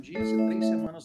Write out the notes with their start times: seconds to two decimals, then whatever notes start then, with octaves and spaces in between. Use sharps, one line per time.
0.15 A3 E4 A4 C#5
0.39 C#5 E5
0.61 C#5 E5